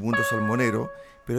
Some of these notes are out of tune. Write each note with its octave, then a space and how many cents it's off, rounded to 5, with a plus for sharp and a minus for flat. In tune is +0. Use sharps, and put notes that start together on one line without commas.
C#5 +5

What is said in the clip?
mundo salmonero, pero